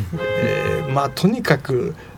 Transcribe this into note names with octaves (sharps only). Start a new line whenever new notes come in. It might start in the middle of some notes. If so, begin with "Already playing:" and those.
G#4 C5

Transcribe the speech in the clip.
えー、まあとにかく